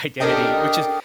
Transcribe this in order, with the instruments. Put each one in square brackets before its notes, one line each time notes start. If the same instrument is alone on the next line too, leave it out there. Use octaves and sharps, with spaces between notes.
[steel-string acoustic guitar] D4 G4 A4 A#4 D#5 G5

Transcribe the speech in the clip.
identity, which is